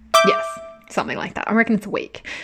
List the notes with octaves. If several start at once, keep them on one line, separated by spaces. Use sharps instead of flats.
E5 D6 G6